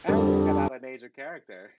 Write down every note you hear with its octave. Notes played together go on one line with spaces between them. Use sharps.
F2 D3 G3